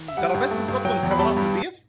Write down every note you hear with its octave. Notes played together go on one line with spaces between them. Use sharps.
E5
G3 F#5
G2
A3
G2
F#3 G5
E2
B5
G3 A5
G2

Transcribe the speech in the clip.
ترى بس تبطل الكفرات البيض